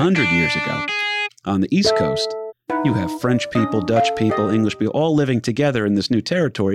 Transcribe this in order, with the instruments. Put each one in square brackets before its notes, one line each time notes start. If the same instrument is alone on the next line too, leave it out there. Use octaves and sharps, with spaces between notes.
[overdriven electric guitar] D4
G#4
[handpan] A4 E5
[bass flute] D#4 [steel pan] E4 B4 F#5
[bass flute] D5
[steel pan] C#4 D#5 [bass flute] D4
[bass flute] A4 [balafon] F5
[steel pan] G4 D#5